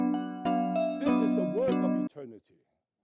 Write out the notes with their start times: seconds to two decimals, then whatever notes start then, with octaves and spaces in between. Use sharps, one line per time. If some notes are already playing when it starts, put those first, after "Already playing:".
Already playing: F#3 B3 D4
0.14 F#5
0.45 F#3 B3 D4 F5
0.76 E5
1.06 F#3 B3 D4 D#5
1.68 F#3 B3 D4